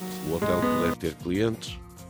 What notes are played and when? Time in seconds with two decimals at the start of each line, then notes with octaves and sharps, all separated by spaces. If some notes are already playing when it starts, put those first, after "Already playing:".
Already playing: F#3
0.42 G#3
0.62 B3